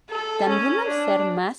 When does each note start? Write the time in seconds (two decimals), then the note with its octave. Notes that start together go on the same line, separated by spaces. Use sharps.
0.10 A4
0.49 C#4
0.88 D4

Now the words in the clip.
También al ser más